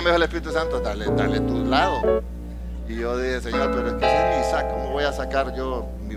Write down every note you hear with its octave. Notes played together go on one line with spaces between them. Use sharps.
B4
A#2 D3 G#3 C4
A5
A3 F#4 C#5
A3 C#4 B4 E6
A4 C5 D#5 E5 G5 G#5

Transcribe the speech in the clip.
me dijo el Espíritu Santo, dale, dale tu lado. Y yo dije, Señor, pero es que ese es mi Isaac, ¿cómo voy a sacar yo mi